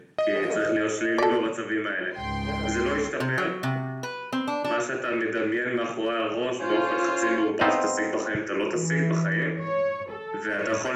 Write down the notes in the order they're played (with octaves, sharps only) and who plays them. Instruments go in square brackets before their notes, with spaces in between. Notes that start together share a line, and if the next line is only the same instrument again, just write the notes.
[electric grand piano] D#5
[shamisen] A4 D5
[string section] C#2 G#2 G5 C6
[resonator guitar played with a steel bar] C3
F#3
C3
B4
C4
D4
D4
[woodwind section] C#4 C5 [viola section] F4
[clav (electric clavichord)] B3 C4 D#4 C5 D#5 F5
[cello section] E3
C#5
A4
C#5